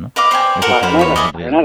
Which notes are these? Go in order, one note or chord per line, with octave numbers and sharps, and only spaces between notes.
B4 D#5 F5 D6
C5 D5 G5 G#5
F#4 A4 A#4 F#5
C5 F5 B5
C#5 B5
E4 G#4 D5 D#5